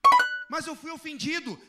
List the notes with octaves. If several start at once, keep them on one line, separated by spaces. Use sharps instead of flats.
C#6
B5
F#6